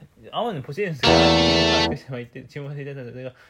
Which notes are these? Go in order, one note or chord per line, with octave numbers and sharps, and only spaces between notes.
E2 A3 A#3